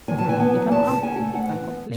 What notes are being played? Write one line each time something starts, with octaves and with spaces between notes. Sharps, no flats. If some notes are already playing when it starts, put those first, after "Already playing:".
A2 G#5
A5
E3
G#5
B3 G#5
F#3
E2 A5
C#3
C#4 G#5
A3
G#2 F#5
E3
B3